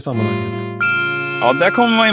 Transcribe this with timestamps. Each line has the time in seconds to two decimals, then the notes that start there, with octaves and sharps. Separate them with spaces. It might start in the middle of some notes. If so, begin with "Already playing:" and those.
0.12 A2 G3 F4
0.81 C#3 F4 F6 D7 E7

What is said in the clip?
sammanhanget? Ja, där kommer man ju